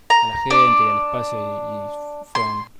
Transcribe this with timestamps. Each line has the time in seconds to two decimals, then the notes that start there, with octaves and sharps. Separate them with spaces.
0.10 A#5
0.50 D4
2.35 C6